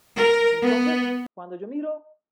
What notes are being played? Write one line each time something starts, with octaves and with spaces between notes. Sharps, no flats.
A#4
B3